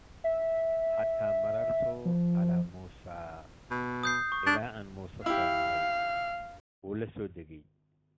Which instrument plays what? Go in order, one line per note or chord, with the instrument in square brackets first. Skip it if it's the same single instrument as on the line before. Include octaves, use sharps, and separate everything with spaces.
[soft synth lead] E5
F3
[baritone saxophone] B2
[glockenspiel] D#6 G6 C7
C#6
[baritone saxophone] D4
[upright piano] E4 G4 [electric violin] F5